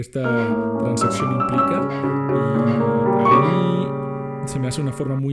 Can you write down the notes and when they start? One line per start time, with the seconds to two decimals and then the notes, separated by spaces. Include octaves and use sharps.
0.24 A#3 F6
0.50 A2
0.75 C#4
1.01 G2 E6
1.20 D6
1.27 C#4
1.40 E6
1.52 C#4
1.58 E6
1.78 C#3
2.03 C#3
2.29 C#3
2.55 A#2
2.80 A#3
3.06 G3
3.25 C#6
3.31 C#3 D6